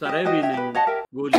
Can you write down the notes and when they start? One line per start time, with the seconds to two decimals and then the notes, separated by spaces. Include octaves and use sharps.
0.05 G4 D#5
0.25 F#4 G4 C5 D#5
0.42 C#5 E5 G5
0.54 G4 B4
0.75 C#5 D#5 F#5 A5
0.87 G4 A#4 E5